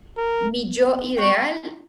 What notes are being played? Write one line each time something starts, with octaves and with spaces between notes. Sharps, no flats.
A#4
F#4 C#5 G5